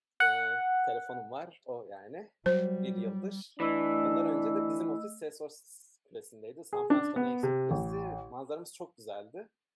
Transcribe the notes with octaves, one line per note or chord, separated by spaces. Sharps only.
F#5
F#3 G3 C5
E3 A3 D4 D#5 E6
G#4
D4
B3
C3
A1